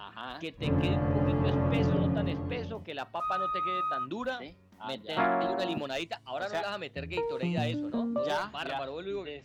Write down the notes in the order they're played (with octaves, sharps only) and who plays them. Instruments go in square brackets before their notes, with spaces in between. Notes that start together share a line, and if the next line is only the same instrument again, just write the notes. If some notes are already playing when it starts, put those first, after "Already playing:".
[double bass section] F1 F#2 D3 F3 C#4
[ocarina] D#6
[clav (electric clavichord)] F#3 A#3 C#4 E4 F4
[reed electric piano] E2
A#4
F3
A#2
D4
A#3
D5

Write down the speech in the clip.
que te quede un poquito espeso, no tan espeso, que la papa no te quede tan dura. ¿Sí? Ah, meterle una limonadita. Ahora no le vas a meter Gatorade a eso, ¿no? ya, bárbaro,